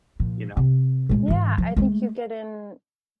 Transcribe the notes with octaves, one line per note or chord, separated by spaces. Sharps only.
A#2 F3
C3
A#2 G#3
G#2 E3
F3
G#3 A3